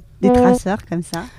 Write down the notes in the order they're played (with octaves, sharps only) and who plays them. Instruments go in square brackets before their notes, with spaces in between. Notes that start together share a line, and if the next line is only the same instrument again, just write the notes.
[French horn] B3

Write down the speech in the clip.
des, traceurs comme ça?